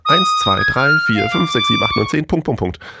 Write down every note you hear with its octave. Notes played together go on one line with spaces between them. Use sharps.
D#6
G#6
F6
F5
D6
D6
C#6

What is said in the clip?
1, 2, 3, 4, 5, 6, 7, 8, 9, 10, Punkt, Punkt, Punkt.